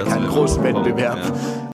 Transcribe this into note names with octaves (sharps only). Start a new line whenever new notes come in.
D#3 G#3 C4 E4 C5
D#3 G3 E4 G4
F#3 A3 C#4 F4
G3 B3 A#4 B4
C#3 A#3 B3 D4
A#3 D4